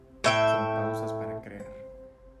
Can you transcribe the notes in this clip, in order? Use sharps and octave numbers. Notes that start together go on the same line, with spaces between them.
A2 E5 G5